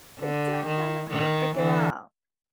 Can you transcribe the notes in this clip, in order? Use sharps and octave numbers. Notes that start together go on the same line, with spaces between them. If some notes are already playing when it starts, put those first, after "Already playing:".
D3
D#3
D#3
D3 E3